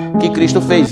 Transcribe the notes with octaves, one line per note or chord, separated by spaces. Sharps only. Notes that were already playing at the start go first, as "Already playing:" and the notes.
Already playing: E3
G#3
C3
A3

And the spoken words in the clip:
que Cristo fez.